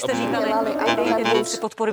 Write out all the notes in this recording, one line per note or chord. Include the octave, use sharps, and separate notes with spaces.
A#2 C4
D4
C#4
C#4
D4
D#4
A#2 E4
F4
A2
A4
A#2
B2
A4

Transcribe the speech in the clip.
jste říkali, dělali a dejte víc, ty podpory